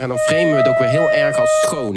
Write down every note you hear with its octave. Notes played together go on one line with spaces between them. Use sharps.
D#5
E5
D#5
D#5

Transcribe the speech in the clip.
en dan framen we het ook weer heel erg als schoon...